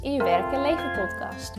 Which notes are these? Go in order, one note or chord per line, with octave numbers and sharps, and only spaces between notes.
A3 C4 F4 A#4
C5 G#6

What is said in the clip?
in je werk en leven podcast.